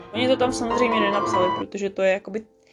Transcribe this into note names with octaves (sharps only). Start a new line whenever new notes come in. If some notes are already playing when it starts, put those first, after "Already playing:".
Already playing: F3
A2
A2
G#3 A#5 C6
B5 C#6
F3
C6 D6
A2
B5 C#6